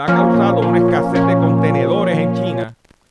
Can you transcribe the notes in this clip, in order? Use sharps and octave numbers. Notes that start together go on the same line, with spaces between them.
F3 A#3 C#4
A#2
F3
A#2
A#2 A#3 C#4
A#2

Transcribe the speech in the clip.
ha causado una escasez de contenedores en China,